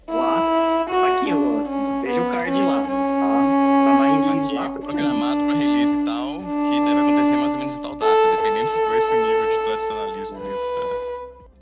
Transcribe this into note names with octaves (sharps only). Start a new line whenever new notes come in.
E4
F#4
D4
C#4
B3
C#4
C#4
D4
D4
A4
A4
B4